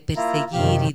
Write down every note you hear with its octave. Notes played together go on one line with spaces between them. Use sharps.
A#3 E4 F4 A#5
F#2 C3 D#3 G4 F5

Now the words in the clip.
perseguir y